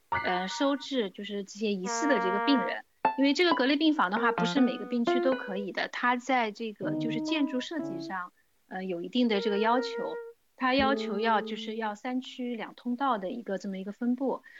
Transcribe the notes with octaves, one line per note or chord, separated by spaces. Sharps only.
A#5 D6 F#6 B6 C7
A#3
A5
B5
A#4
F3
B3
F4
B4
D3 D#3 B3 D#4
D#5 B5
D3 C#4 E4
A#4
A3 G#4